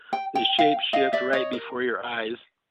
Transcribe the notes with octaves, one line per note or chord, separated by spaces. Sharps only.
G5
G5
F5 G5
D#5 F5
D5 E5
C#5 D#5
A#4